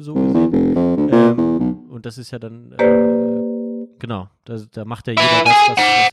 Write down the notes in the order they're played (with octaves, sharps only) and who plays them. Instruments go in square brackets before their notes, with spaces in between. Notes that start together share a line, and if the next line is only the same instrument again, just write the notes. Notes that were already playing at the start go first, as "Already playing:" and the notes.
[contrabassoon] C2
E2
F1
F2
D2
A#2
E2
B1
[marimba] A#3 G4 B4 C5 D5
[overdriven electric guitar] E4 B4
G#4 G#5
C5 F#5